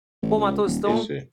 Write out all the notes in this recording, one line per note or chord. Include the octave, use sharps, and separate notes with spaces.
A1
C#2
D#1
A#2